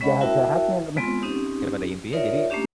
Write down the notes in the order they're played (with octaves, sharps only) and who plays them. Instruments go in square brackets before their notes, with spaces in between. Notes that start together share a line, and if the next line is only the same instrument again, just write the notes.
[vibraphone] G#3 C#4 C#5 D#5 F#5 B5
E4 F#4 A#4 E5 G5 A5
G#3 B3 C4 F4 C6
C4 C#4 D#4 G4
D#4 F4 A#4 C#5 D5 E5
A3 A#3 C#4 D4 G4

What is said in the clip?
jahat jahatnya pada intinya jadi